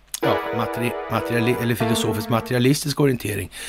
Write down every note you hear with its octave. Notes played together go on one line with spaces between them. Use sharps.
E4 G#4 A#4 B4 D5 F#5
A3 A#3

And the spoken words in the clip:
ja, materi materiali eller filosofisk materialistisk orientering